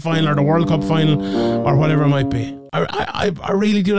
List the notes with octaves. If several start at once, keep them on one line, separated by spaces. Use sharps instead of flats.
G2
A#2
C#3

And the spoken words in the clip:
final or the World Cup final or whatever it might be. I, I, I really do.